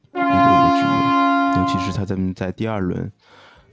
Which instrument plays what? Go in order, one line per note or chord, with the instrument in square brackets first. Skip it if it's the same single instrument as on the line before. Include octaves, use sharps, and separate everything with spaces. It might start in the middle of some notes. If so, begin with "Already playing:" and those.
[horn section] C#4 F4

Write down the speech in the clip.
一个一个局面。尤其是他在在第二轮